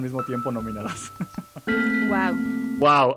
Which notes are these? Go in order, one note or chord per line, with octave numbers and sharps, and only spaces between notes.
E6
A3 A#3 C4 A4 F6 B6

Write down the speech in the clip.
mismo tiempo nominadas. Wow. wow,